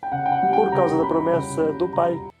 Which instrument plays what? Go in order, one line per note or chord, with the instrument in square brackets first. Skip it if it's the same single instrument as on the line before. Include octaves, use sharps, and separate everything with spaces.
[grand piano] G5
C#3 F#5
G5
F#5
G3
G5
C#3 A#5
G3 B5
C#3
G3
C#3 A#5